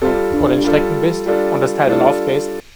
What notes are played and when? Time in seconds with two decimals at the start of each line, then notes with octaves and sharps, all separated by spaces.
0.02 C3 G3 F4 A4
0.33 G2
0.64 G3 F4 A4
1.26 G3 D4 F4 A4
1.87 A2 G3 D4 F4 A4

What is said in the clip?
oder in Streckung bist und das Teil dann aufdrehst,